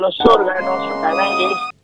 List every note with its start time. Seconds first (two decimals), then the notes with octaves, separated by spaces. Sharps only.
0.20 B3 D4 D#4 F#5
0.58 C#3 G#3 A#3 C6
1.11 D#6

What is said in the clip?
los órganos o canales